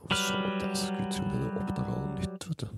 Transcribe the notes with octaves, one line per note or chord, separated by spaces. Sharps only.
F#3 G3 B4 F6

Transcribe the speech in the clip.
jo så det, altså, Skulle tro de hadde oppdaga noe nytt, vet du.